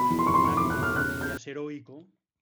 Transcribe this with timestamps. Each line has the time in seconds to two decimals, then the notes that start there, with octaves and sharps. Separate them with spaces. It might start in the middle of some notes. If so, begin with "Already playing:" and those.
Already playing: B2 B5
0.10 E2
0.19 C6
0.27 E1 C#6
0.34 C6
0.44 E1 C#6
0.57 D6
0.62 E1
0.70 F#6
0.79 E1 F6
0.95 C#3 F#6
1.21 G6